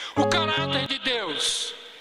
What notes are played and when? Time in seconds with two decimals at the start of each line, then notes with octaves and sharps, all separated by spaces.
0.16 G#2 G#3 B3 G#4 C#5
0.57 F#2 C#3